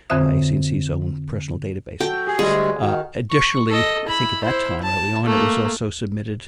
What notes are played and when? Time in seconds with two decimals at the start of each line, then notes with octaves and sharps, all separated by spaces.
0.10 F2 D3 C4 C5 E5 D#6
2.00 F#4 A4 G5
2.27 G4 G#4
2.39 D2 G3 G#3 G#4
2.83 D#3 F#4
3.30 C#6
3.69 A4 D#5
4.07 E4 B5
4.44 E4 C5
4.82 A5
5.26 A3 A#3